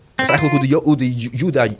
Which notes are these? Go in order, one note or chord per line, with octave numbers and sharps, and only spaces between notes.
C4
E4
F4